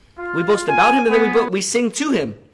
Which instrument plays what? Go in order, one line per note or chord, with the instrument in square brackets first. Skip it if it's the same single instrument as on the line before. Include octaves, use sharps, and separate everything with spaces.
[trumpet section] F4
G#5
B3